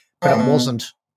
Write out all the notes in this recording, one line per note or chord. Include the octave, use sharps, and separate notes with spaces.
F3
E3
A2
B2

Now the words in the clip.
but it wasn't